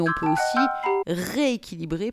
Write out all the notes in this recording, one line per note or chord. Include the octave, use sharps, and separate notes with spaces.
C6 D6 E6 G6 G#6
G5 A5
D#5 F#5 F#6
F#5 G5 C6 E6 F6 G6
G4 F#5 A#5 B5 C7